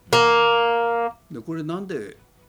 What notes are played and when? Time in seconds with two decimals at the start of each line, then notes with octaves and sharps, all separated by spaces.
0.13 A#3